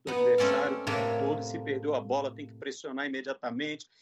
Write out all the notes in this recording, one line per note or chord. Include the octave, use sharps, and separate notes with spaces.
B3 D#4
A3 C4 C#4 D5 F5
A2 C3 A#3 D4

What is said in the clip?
do adversário o tempo todo, e se perdeu a bola tem que pressionar imediatamente